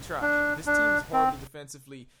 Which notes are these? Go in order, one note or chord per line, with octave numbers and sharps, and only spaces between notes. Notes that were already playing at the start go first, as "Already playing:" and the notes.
D4
D4
C4